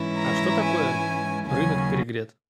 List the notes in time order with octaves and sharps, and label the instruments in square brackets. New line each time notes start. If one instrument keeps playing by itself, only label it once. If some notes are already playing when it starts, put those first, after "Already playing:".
Already playing: [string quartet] G#2 E3 G#3 C#4 E4
A#5
G#5
D#2 C#3 F#3 C#4 G#5